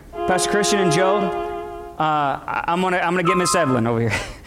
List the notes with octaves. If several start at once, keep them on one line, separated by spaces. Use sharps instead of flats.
F4 G#4
C6 D#6 E6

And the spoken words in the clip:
Pastor Christian and Joe, uh, I'm going to I'm gonna get Miss Evelyn over here.